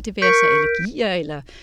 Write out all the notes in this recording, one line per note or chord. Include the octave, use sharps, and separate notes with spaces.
A#4 C#6 G6 B6 D7